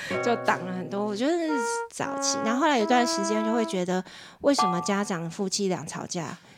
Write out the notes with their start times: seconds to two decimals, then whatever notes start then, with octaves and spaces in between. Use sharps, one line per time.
0.11 B2 C4 F#4 C#5
1.49 A#4
2.05 C#4
2.79 E4
4.59 F#5 A5 D6